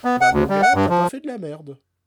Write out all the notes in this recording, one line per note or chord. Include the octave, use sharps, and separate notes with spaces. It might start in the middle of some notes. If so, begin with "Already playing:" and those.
B3
F#5
D2
G3
F#5
G2
F3